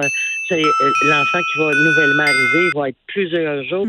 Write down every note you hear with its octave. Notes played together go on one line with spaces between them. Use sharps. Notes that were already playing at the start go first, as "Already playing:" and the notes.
E7
E6
D#7
F#6
C7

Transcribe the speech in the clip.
euh, c'est euh, l'enfant qui va nouvellement arriver, il va être plusieurs jours, Mm.